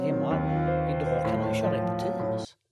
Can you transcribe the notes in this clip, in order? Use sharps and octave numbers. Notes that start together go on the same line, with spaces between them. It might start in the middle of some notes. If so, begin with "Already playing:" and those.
Already playing: F#3 C4
D#3
D#2
F4
C5
C5
C5
A2
A2
F3
F3
F#3
A2